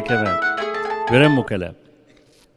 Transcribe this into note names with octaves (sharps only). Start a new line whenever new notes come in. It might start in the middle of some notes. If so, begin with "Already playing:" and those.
Already playing: A3 E4 G#4
F#5
E5
F#5
A3 E4 G#4 G#5
A5
G#5
A5
G#5
A5